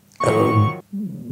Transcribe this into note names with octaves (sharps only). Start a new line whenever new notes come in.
D#3 F3 F#3 C#6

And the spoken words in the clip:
э,